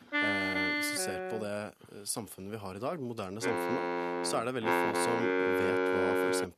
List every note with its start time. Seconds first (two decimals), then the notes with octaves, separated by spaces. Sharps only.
0.13 D4
0.54 D4
0.97 F#3
3.42 F#2
3.51 F2
4.64 F2
4.92 F2
5.20 F#2